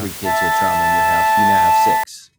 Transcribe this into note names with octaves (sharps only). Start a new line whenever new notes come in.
E5 A5